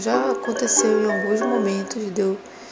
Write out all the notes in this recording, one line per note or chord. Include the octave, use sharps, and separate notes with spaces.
D4 G4 B4
D5
C#5
D5
D4 G4 B4 D5
E5
C#4 G4 C#5 D5
C#5
D5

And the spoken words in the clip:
Já aconteceu em alguns momentos de eu